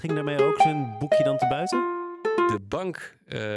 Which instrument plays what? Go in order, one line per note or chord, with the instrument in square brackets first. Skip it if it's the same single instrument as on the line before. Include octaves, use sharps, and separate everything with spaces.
[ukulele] G#4
G#4
G5
D#5
F#5
F4
A4
F4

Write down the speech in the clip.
Ging daarmee ook zijn boekje dan te buiten? De bank uh,